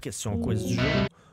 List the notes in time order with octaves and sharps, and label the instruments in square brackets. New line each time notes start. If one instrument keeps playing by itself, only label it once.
[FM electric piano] F2 A#3
A2 F#3
C4
[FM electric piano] C2 D#5 [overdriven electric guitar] B2 A3
[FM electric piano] A1 C3 G3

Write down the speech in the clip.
Question quiz du jour.